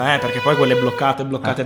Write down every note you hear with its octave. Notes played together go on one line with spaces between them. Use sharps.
B4